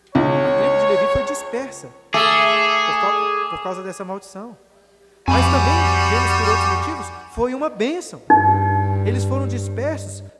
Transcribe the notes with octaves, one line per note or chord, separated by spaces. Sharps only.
C#2 C#5
A3 G#4 D6
F2 G3 F#4 G#5 B5
G2 D#4